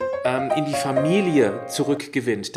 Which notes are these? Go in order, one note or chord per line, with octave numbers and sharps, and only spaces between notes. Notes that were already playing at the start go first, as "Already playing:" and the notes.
C5
C#5
D#5
F5
D#5 G5
C#5 F5
C5 D#5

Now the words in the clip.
ähm, in die Familie zurückgewinnt.